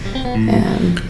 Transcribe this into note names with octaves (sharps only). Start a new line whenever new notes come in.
G3
C4
B3
A2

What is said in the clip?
Um.